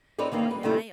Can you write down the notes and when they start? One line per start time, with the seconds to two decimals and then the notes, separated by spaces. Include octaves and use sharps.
0.19 C4 D#4 B4 C#5 D5
0.32 D#3 A#3 C4 D#4
0.51 B4
0.63 C3 D#3 G3 A3 E4